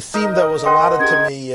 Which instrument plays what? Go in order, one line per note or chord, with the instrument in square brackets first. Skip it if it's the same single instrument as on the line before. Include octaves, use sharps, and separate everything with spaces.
[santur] D#4 A#4 D#5
[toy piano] A#4 G5 C6 [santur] D#5 F#5
[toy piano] C#4 G4 G#4 [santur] G5 [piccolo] G#6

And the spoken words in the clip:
theme that was allotted to me